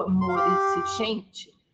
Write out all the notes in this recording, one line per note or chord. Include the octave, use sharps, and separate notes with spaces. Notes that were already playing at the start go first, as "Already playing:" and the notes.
C6
F5
G4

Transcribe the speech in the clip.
amor exigente,